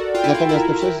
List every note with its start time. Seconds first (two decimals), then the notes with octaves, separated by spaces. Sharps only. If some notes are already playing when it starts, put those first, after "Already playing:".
Already playing: F#4 A4 A#4 D5
0.15 F4 G5
0.24 E4
0.34 F4
0.49 E4 A#4
0.82 E4 G5